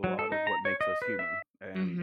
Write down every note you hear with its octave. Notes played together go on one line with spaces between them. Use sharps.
F#3
A4
D#4
A#5
C#5
D#5
B4
E5